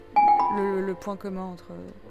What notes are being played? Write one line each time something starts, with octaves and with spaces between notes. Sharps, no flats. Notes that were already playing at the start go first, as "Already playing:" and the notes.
G#5
G5
B5